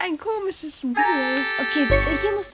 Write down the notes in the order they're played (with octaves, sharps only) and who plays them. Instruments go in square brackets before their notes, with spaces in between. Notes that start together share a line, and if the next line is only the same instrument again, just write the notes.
[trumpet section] G4 A4 [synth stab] G#5 A#5
[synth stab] G1 C#5 C#7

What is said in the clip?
ein komisches Spiel. Okay, hier musst